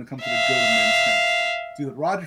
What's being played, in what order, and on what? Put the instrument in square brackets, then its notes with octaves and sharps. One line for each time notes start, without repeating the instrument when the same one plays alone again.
[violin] E5 F5